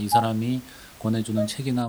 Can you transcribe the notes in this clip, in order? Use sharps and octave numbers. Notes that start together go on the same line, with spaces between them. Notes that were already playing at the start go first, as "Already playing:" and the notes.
G#5
D#5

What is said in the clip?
이 사람이 권해주는 책이나